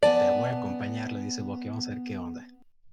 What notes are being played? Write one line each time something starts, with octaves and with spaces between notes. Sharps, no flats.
B3 D5 G#5 A5